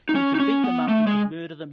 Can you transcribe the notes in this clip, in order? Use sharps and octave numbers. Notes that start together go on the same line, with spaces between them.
D#4
C#4
D#4
C#4
B3
A3
G#3